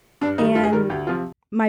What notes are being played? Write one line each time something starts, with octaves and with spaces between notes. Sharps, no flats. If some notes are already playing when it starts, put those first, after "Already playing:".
G2 D4
D#3 G3 D#4
G2 F4
G#4
D#3 G3 A#4
D2 G4
C3 F3 F4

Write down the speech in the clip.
And my